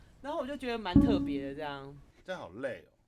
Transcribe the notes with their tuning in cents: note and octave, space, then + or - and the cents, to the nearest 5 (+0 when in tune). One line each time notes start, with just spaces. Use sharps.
C#4 +30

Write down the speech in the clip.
然后我就觉得蛮特别的，这样，这样好累哦。